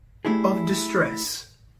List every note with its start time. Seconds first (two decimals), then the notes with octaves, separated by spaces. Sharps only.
0.25 A3 D4 E4 G4 G#4